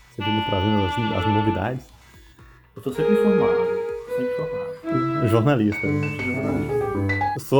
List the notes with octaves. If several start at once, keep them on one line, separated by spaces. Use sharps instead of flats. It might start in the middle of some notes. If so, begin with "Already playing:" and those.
D4
A4
G#4 A#4
B4
E4 E5
C#7
D3
E7
C#7
C3
D2
G#4
G4
G2
B6
G#5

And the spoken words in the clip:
sempre me trazendo as, as novidades. Eu tô sempre informado, sempre informado. Jornalista, né? Sou jornalista. Sua